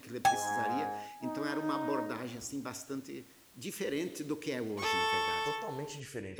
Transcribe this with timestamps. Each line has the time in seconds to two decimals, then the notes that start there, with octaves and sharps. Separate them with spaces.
0.25 G#2 G5 G#5
1.22 D#4
4.78 A4 C#6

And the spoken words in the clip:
que ele precisaria. Então, era uma abordagem assim bastante diferente do que é hoje, na verdade. Totalmente diferente.